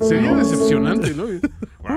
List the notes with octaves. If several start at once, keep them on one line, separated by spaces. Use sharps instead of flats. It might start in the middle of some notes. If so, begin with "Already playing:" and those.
A3
C#4
A3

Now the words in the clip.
Sería decepcionante, ¿no?